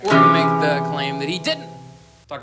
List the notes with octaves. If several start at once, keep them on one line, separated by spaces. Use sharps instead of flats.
C3 E3 C#4 G4 G#4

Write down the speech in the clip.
Or you can make the claim that he didn't talk